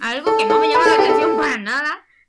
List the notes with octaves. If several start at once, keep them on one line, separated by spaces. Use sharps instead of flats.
A4
A4
B4
A4
G4
A4
A4